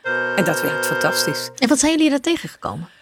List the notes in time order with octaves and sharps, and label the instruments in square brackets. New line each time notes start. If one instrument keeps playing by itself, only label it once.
[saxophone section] B2 A#4 C5